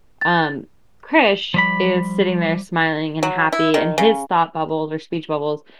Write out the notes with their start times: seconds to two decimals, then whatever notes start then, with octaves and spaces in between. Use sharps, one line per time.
0.21 A6
1.54 F3 G3 B5
3.23 F#3
3.53 E4
3.74 D#3
3.98 C#3